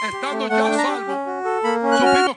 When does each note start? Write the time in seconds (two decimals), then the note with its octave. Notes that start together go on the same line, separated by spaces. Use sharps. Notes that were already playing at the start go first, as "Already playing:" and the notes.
Already playing: C6
0.13 G4
0.31 A3
0.50 A3 F#5
0.64 D4 G5
0.78 A#5
0.88 G4
1.07 C#4
1.26 F#4
1.45 A4
1.64 A#3 B5
1.83 C#4
1.92 F#6
2.02 F#4 F6